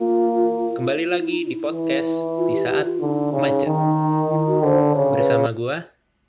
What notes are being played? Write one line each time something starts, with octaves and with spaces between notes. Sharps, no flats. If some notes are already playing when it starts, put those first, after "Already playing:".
Already playing: A#3 F4
F4
E4
D#4
E4
E3
F4
G4
G4
F4
D3 D#4
C#3
D#3
D#3 E4
F#4
D3 C5
D5
C#3 C#5
B4